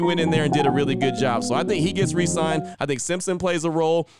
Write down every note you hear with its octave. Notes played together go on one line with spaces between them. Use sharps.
F#3 A#5
F2
G#5
D#3
F#3 F#5
G#5
A#1 F#5
F#3
B3 F5
G#2
B3
F#3
F#1
F#1
D#3
F2
F#3
F5